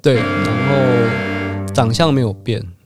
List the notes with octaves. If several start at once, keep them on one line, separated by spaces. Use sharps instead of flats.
G2 F#3 A3 A#3 C4 D4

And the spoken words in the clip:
对，然后长相没有变，